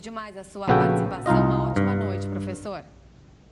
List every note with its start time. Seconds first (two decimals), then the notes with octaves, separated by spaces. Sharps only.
0.68 A#1 C#3 B3 F#4 A4 G5
1.26 C2 D#4 F4 D#5
1.76 G2